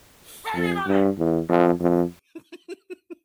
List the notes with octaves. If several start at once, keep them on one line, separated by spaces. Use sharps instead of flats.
F2
G2
E2
F2
F2